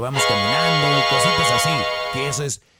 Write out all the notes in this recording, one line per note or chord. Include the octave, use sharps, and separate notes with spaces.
G#4 B4 D#5 F5 C#6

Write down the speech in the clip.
vamos caminando, cositas así, que eso es.